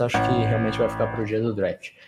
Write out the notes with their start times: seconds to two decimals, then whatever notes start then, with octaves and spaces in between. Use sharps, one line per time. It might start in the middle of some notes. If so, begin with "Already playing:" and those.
0.14 A1 F#5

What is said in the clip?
Acho que realmente vai ficar para o dia do draft.